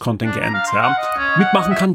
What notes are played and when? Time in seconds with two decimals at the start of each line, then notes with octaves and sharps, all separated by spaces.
0.24 D4
0.42 A#5
0.54 F5
0.68 C6
0.82 F#5
0.98 D#5
1.17 C#4
1.39 F#5
1.57 D#5
1.71 E5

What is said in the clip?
Kontingent. Ja. Mitmachen kann